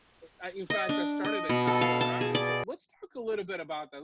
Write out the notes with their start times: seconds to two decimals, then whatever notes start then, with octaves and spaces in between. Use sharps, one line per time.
0.70 D#5
0.89 D4
1.25 D#5
1.49 B2
1.67 A4
1.81 F5
2.01 A5
2.21 G#4
2.35 D5